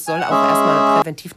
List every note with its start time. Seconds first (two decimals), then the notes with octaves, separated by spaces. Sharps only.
0.07 G#5
0.19 F#5
0.30 G#3 C#4 G#4 E5